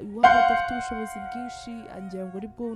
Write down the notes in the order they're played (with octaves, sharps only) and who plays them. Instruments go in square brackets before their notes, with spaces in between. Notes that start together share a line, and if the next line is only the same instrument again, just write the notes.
[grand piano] F5 F#5 C6 G6